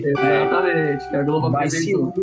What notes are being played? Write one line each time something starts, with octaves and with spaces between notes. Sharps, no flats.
G4 F#5 D6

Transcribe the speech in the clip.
Né? Exatamente, né? a Globo Mas